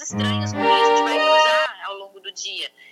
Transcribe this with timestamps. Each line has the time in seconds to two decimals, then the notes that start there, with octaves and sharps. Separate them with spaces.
0.11 G#2
0.58 D4 G4 A#4
1.15 D#5 A#5